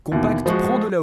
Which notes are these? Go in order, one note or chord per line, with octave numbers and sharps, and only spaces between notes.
D#2 B2 E3
F3 G#3 F#4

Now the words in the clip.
compacte prend de la